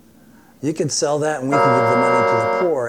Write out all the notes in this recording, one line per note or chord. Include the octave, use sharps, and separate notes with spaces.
F#3 G3 A#3 F5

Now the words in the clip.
You could sell that and we could give the money to the poor.